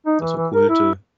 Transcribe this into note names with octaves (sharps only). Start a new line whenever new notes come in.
D#4
E3
E3
A#4
E4